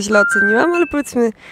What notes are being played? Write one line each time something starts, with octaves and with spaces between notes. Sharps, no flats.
F6
G6
E7